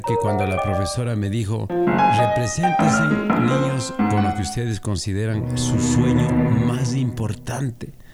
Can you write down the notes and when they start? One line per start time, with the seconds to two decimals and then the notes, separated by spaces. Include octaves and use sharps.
0.04 A#4 C#5 A#5
0.25 G#4 C5 E5 F#5
0.40 C#5 D7 D#7
0.57 D#5 G5 D6
0.73 D5
1.69 F3
1.87 F#1
1.98 G#5
2.18 D#5
2.63 G5
2.79 A1
2.93 F6
3.11 G#3
3.30 A#1
3.51 C4
3.99 G#2
4.17 F#5
5.29 D#2 B2